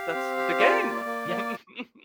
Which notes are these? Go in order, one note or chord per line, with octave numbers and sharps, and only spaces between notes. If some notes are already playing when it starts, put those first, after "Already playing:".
Already playing: G4 F5
C4
G4
F4 D5
A#3
A#3
A#3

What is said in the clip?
That's the game. Yeah.